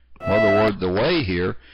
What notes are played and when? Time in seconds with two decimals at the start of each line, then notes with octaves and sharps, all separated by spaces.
0.23 E5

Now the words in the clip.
Well, the word the way here